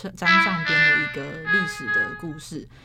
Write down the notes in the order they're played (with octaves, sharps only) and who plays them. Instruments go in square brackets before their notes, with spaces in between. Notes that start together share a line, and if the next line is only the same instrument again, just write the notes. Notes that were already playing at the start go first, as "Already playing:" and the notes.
[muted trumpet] E4
D4
G#4
G#4